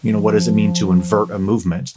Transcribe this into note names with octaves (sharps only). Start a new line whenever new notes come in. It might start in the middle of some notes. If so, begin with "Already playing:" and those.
F3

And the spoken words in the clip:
You know, what does it mean to invert a movement?